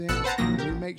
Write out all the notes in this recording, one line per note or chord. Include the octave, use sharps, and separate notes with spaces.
A1 B2 A4 E6 F#6 C#7
B4 C5 F#5 A5 A#5
A#1 D#3 F3 F#3 A#3 A#6
G4 A#4
A1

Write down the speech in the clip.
in and we make